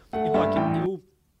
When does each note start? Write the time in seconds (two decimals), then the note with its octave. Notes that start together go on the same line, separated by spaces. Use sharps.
0.13 A3 F#5
0.34 G2 E5
0.56 A1 G5